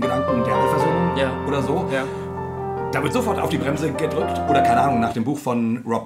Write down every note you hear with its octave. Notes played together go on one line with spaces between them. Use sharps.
F2 D5 D6
C3 C5 C6
C6
G3 A#4 A#5
F2 A4 A5
F2
C3
G3
F2
F2
C3 A4 A5
G4 G5
G3
A#4 A#5
F2
A4 A5
A5
F2 G4 G5
D#3
D#4 D#5
G3
F2 D5
F2 F4 F5
D#3 F4 F5
G3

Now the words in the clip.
Gedanken der Allversöhnung Ja. oder so, Ja. Da wird sofort auf die Bremse gedrückt oder keine Ahnung, nach dem Buch von Rob